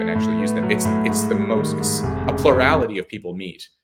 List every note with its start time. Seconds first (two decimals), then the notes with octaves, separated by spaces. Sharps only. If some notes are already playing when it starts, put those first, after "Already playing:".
Already playing: A3
0.15 A2
0.39 B3
0.63 F#3
0.85 A2
1.09 G#2
1.33 G3
1.57 D#3
1.80 G#2
2.03 F1
2.27 C#3
2.50 F2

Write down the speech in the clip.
and actually used them it's it's the most it's a plurality of people meet